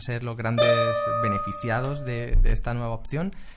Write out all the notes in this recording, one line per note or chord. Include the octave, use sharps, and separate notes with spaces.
D5 D#5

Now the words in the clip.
ser los grandes beneficiados de, de esta nueva opción.